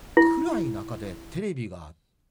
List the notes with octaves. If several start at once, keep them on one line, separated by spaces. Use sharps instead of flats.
E4